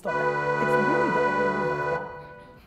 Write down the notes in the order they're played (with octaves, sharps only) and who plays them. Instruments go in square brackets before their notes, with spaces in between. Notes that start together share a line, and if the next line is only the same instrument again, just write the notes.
[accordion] D2 B4